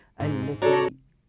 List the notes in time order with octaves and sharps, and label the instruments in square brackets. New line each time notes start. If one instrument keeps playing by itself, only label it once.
[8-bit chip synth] G#2
[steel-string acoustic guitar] D4 A4 [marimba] F#4 [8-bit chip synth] C#5 D5 A#5